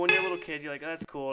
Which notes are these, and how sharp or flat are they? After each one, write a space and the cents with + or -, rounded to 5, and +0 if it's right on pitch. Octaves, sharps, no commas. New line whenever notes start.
G#4 +30 G#5 +40